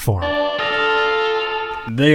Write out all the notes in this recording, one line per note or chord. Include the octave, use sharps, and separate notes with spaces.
D4 A6
F4 A4 D#6 F6 A#6